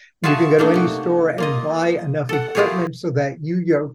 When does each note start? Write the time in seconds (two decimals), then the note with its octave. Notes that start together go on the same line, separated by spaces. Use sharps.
0.24 F4 F#4 G#4 E5 G#5 A5
0.59 A3 A#3 D4 D#4
0.74 C3 F#4
1.38 A#3 F4 D#5
2.29 A4 F#5
2.55 E4 F4 G4 G#4 A#4 C#5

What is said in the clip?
And you can go to any store and buy enough equipment so that you, you're